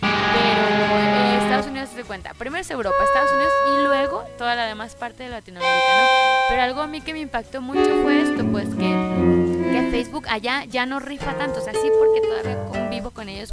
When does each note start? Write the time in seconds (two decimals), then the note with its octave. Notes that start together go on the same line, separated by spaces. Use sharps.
0.03 G#3 G4
2.87 C#5
5.61 C5 G5
7.73 D4 F#4 G#4
8.01 C4 D4
8.38 F#2 A2
8.75 F#3 D#4
9.14 F2
9.59 C4 E4
11.20 D#3 F3 A#4
11.74 A4 D#5
12.23 G#4
12.44 G2 A#2
12.73 D2 G3 E5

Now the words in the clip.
Pero eh, Estados Unidos se cuenta. Primero es Europa, Estados Unidos y luego toda la demás parte de Latinoamérica, ¿no? Pero algo a mí que me impactó mucho fue esto, pues que que Facebook allá ya no rifa tanto, o sea, sí porque todavía convivo con ellos